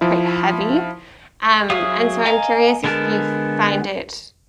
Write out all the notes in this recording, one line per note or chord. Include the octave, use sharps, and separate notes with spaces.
F3 E4
F#3 G#4 E5 F5 D#6
D#5 F5 G#5 A#5
D3 G#3 B3 A#4 A5